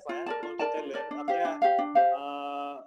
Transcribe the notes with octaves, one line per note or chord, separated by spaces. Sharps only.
F4
A#4 D5 A5
F4
A#4 D5 A5
F4
A#4 D5 A5
D4
G4 C5 F5
D4
G4 C5 F5
D4
G4 C5 F5